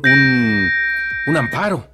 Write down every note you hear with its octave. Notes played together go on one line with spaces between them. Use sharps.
G6 A#6 D7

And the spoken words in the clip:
un, un amparo,